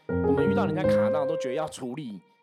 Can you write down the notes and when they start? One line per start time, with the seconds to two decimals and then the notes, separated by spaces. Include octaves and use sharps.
0.09 F2 A#4
0.24 C#3 G#4
0.37 A#4
0.46 G2
0.66 D#3
0.84 G#2 C5